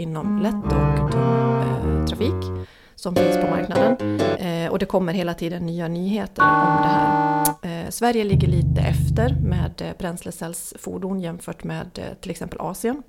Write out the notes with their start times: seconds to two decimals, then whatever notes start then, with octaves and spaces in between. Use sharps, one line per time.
0.21 G#3
0.63 C2 D3
1.09 C3 A#3
1.81 D#2
2.18 F#2
3.16 F3 F#3 D4 F4
3.75 C#3 E3 C4 B4
3.99 G#2
4.19 G2 D3 E3 F#3
6.40 D#3 D4 C#6 F#6
8.32 A1 E2 C3 D#3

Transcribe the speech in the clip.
inom lätt och tung eh, trafik som finns på marknaden. Eh, och det kommer hela tiden nya nyheter om det här. Sverige ligger lite efter med bränslecellsfordon jämfört med till exempel Asien.